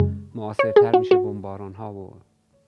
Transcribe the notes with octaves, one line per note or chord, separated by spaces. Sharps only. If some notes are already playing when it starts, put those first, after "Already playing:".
Already playing: F#2 C#3 G#3
C#5
G#4
F#4
F#4